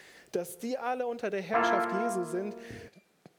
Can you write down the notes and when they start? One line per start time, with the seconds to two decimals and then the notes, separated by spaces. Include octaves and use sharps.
1.53 A#3 E4 F4 A4